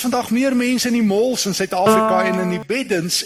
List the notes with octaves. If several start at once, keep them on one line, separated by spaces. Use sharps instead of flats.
A3